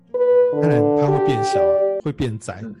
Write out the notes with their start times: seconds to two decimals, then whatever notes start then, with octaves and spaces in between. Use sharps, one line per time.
0.15 B4
0.53 D3
1.08 G4
1.56 D5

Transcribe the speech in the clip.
当然，它会变小啊，会变窄，